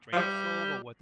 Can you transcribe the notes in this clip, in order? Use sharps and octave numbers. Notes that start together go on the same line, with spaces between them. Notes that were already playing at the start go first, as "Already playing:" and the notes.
F3
G3